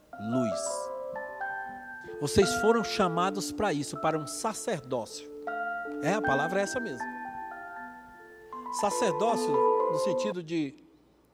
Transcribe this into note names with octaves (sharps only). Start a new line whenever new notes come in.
C4 F5 F6
E5 E6
G4 D5 D6
B5
C5 C6
C4
A5 A6
G4
G5 G6
B3
F4 A4
B3 F5 F6
F4 A4
D4
F4 A4
D4 E5 E6
F4 A4
A3
D4 A4
A3 F5 F6
D4 A4
B3 G5 G6
E4 G4
B3 A5 A6
G5 G6
E4 G4
F5 F6
B3 A5 A6
F4 A4
B3 C6
B5
A5
F4 A4 B4 B5
B3 A4 A5
B4 B5
E4 G4
C5 C6
B3